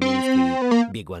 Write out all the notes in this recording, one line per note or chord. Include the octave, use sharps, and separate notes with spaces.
C4
B3
A#3